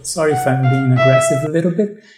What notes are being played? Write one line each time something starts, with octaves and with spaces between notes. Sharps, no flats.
F#5
F5
E5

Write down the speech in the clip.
Sorry if I'm being aggressive a little bit.